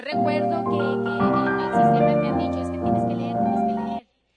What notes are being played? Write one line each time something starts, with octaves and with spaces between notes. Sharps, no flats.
A#2 G3 C4 F5
D5
F5
G5
A#2 G3 A#3 C6
F6
F6
F6
C2 C3 G3 C4 D6
D6
G6
A#5
D2 D3 F3 A#3 F5
F5
D5
F2 F3 C4
C2 A#2 F3 A#3
D2 C3 G3 F5
G5
F5
A#5